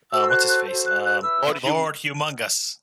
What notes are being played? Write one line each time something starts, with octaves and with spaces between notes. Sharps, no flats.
F#4 A4 C5 E6
F#6
F#6
F#4 A4 C5 G6
F#6
F#6
E4 B4 E6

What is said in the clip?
Uh, what's his face? Um, Lord Lord, Hum- Humongous.